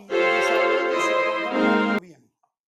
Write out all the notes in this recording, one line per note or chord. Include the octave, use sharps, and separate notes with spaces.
F4 G4 A4 C5 C#5 F5
E4 C5 D#5 C6
G#3 A#3 C4 D#4 A#4 F5